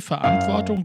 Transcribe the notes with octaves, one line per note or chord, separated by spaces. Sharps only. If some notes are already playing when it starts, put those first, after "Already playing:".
F#2 F5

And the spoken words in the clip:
Verantwortung,